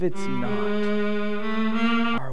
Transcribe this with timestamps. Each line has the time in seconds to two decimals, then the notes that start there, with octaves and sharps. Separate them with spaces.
0.13 G3
0.44 G#3
1.41 A3
1.74 A#3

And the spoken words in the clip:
it's not, are